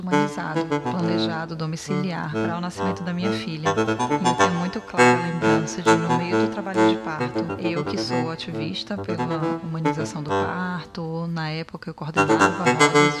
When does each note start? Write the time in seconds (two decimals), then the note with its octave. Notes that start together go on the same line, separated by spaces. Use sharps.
0.12 D3
0.55 E3
0.71 D3
0.85 B2
1.00 A2
1.88 D3
2.34 A2
2.77 G2
3.22 A2
3.65 G2
3.77 A2
3.87 A2
3.99 B2
4.10 D3
4.25 B2
4.39 G2
4.98 B2
5.42 A2
5.87 A2
6.08 B2
6.31 A2
6.76 A2
7.20 B2
7.35 A2
7.49 G2
7.63 A2
7.75 D3
7.86 G2
7.96 A2
8.08 B2
8.52 A2
8.97 G2
9.08 A2
9.19 B2
9.30 E3
9.41 E3
9.85 D3
9.99 A2
10.29 G2
12.17 G2
12.29 A2
12.40 G2
12.65 B2
12.80 D3
12.94 D3